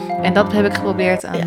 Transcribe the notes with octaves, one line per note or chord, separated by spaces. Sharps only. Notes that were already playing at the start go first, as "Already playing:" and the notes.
Already playing: F3 G3 G#5
F5
F2
G2
G2 D6
G#2
G2
F5
G#2
D#5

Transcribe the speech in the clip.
En dat heb ik geprobeerd aan ja.